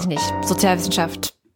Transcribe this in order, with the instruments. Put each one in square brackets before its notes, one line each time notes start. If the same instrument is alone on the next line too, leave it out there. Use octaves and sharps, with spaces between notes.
[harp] F#1 D4 [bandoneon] G2 C3 [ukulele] A#5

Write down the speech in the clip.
ich nicht, Sozialwissenschaft,